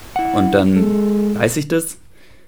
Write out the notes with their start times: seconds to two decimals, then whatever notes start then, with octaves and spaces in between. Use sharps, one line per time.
0.16 E4 F#5
0.76 G#3 A4